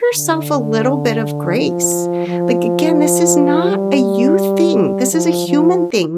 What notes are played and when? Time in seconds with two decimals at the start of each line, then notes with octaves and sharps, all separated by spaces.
0.14 D3
1.57 F3
2.28 F3
3.71 G3
5.13 F3
5.48 F3